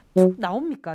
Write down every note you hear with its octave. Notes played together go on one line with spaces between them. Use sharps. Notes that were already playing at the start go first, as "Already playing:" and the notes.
F#3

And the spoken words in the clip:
툭 나옵니까?